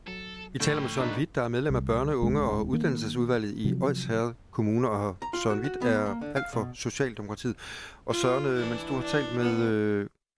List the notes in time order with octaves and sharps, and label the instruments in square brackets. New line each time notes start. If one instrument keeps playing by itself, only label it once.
[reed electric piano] F#3 [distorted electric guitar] A4
[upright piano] A2 [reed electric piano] D3 F3 [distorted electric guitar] C#4 G5
[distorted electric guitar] A#3 B4 [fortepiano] D4 D#4
[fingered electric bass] C2
D#1 C#2 C#3 G#3
D#3 A#3
C3 F3 F#3
[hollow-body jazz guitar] A#5
F4
F#4
F#4
B3
A#3
D3
F5
B2
[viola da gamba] F4
E3 D4 E4
D4
B3